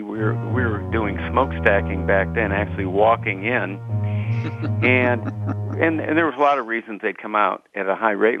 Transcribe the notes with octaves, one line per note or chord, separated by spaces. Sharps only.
A#2
F#2
E2
F#2
G#2
A#2
G#2
A#2
G#2
G#2